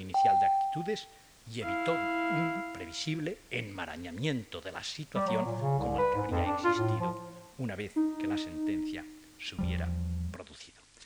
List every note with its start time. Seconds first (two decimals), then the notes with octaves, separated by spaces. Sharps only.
0.14 G5
1.62 E4 F5
5.15 G3
5.27 F#3
5.45 A#2
5.59 C#3
5.79 C2
5.98 B4
6.15 G#2
6.31 F2
6.45 D4
6.64 F4
6.77 A2
7.00 F3
7.96 D#4
9.58 E2 F3 G3